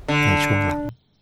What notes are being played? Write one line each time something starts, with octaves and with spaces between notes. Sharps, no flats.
D3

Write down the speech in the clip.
ในช่วงหลัง